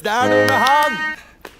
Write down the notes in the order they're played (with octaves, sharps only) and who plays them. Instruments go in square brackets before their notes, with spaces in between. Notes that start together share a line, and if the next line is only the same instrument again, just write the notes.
[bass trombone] G#2 [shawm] D#4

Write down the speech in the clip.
Det er noe med han.